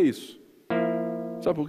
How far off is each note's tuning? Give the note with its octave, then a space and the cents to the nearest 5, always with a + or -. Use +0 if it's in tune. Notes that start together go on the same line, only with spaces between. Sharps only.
F3 -20 A#3 +0 E4 +0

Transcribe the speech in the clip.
isso. Sabe por